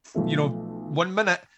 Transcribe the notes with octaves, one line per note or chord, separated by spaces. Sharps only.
B1 F3 A3 E5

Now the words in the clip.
you know, one minute.